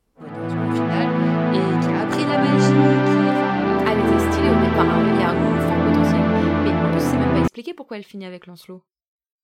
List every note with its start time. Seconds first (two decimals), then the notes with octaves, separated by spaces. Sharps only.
0.15 A2 E3 B3
1.80 C3 G3 D4 G4
3.44 E2 B2 A3 E4 G4
5.10 F2 E3 A3 D4
6.74 E2 C3 E3 B3